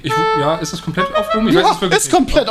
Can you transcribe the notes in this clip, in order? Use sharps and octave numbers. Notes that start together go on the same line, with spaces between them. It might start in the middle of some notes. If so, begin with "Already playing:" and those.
A4
C#5
D#5
E5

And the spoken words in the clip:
Ich, ja, ist das komplett aufgehoben? Ich Ja, wirklich ist komplett nicht.